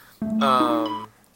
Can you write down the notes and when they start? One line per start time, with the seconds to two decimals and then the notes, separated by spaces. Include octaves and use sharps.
0.22 A3
0.41 C#6
0.60 D#4
0.86 B5